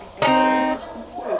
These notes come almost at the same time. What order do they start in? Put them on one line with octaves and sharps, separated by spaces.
D#4 C#4 C4